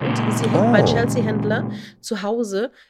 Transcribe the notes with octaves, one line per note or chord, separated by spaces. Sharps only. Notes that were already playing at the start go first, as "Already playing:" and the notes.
C#2 A#2